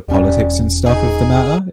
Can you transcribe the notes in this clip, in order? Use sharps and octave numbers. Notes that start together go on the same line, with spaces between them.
E1 G3 C#4
D#4 G#4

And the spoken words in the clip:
politics and stuff of the matter.